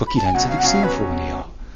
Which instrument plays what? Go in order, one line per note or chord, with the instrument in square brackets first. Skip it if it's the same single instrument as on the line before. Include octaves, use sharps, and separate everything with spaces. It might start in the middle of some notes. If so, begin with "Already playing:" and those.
[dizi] B5
A5
G#5
[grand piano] B2 F#3 C#4 [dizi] F#5
[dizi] F5
F#5
[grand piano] B2 F#3 C#4 [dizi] F5
[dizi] B4